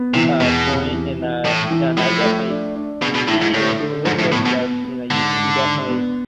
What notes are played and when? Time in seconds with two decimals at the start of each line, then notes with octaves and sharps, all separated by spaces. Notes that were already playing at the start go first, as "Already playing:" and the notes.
Already playing: B3
0.14 C3 E3
0.40 E2 B2
0.66 C3
0.93 E3
1.19 E3
1.44 A2 E3
1.71 E3
1.98 A2 F3
2.23 A3
2.49 D4
2.76 D4
3.01 B2 G#4
3.15 B2
3.28 A2 E4
3.41 G#2
3.54 A2 D3
3.80 D3
4.06 G#2 F3
4.19 A2
4.32 A2 B3
4.45 B2
4.58 B3
4.85 B3
5.10 G#2 D3
5.36 G#2
5.62 D4
5.89 B3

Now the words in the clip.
uh, point, and uh, you know, I, mean, I definitely can see it a little bit because you know you you definitely